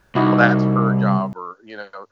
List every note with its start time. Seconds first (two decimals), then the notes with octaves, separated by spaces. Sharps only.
0.15 C2 D#4 E4 F#4